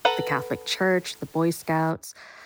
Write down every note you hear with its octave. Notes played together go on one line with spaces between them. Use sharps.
A4 B4 F#5 A#5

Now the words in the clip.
the Catholic Church, the Boy Scouts,